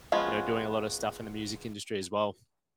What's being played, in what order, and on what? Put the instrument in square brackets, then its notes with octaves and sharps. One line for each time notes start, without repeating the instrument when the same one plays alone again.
[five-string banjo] F3 G#3 B3 C#4 F4